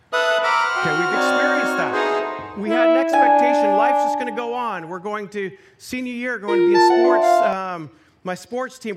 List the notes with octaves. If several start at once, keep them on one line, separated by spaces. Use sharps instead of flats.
A4 B4 E5 D#6 F#6
C5 E5 F#5 A#5 B5 D6 F6
F#4 G5
C4 D#4 C#5 D5
B3 D#4 E4 G#4 A4 C5
E4
D4 G#5
F4 A#4
A5
F4 C5 E5 F#5
D4 E5 C6
F5